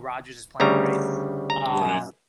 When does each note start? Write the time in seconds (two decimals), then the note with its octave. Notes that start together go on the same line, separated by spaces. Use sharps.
0.60 D2 C#3 G3 A#5
1.50 A#5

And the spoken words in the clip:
Rodgers is playing great, uh,